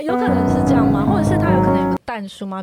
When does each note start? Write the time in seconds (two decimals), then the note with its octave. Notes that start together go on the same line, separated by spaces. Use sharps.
0.09 B3
0.27 F#2
0.47 G#1
0.67 C#3
0.87 G#1
1.08 G#2
1.26 G#1
1.47 F#3
1.67 C#4